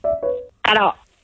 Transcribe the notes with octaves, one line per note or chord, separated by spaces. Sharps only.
D5 E5
B4 C#5